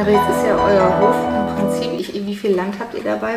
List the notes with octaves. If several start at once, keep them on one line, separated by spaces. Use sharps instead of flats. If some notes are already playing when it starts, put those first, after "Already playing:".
Already playing: E2
F#5 B5
E3 B3 D4
E2 F#5 B5
E5 A5
E3 B3 D4
F#5 B5
E2 D5 F#5
E3 B3 D4